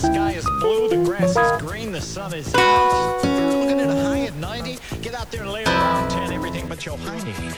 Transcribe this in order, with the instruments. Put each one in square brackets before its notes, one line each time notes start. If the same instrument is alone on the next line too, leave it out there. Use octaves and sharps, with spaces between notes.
[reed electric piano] D2 E4 G5
C2 D#6
A4
F4
F3 C#5
A#4 F5 B5 D#6 G#6
[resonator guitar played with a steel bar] F#4 B4
[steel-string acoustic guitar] C#4
[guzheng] F2 E4 B4 E5 G5 A5